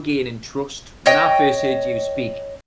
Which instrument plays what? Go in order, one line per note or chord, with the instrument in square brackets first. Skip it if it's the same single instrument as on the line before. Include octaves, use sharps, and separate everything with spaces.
[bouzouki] C#5 D#5 G5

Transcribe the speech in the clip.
gaining trust. When i first heard you speak